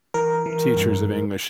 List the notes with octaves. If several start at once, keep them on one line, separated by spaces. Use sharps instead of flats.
E3 A#4
E3
G2